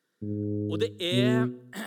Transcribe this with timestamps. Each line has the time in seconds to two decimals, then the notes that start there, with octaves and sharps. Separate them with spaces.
0.22 G#2
1.12 B2